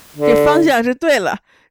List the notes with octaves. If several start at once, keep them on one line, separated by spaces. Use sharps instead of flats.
D3